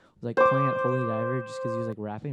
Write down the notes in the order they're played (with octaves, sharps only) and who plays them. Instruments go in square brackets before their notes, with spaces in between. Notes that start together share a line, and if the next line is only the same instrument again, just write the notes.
[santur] C5 D6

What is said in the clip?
was like playing at Holy Diver just because he was like rapping.